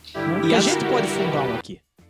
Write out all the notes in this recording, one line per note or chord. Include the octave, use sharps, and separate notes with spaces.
G2 D3 G3 E4 G4
F#4 A#4
E2 B2 G3 G4 B4